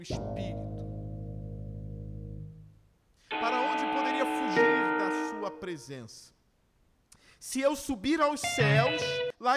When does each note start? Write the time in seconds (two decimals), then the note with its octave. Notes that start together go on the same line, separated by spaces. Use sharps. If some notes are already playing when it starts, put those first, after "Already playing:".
0.10 G#1 A#2
3.32 D#4 A4
4.56 A#4
8.44 F5
8.60 C#3
8.75 E5
8.87 B4
9.02 B4